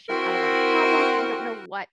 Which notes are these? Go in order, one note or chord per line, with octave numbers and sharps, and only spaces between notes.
C4 E4 F#4 A#4